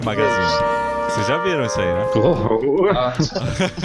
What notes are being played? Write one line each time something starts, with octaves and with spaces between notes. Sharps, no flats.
A#4 D5
A#4 D5
A#4 D5
G#4 C5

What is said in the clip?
Magazine? Vocês já viram isso aí, né? Ah,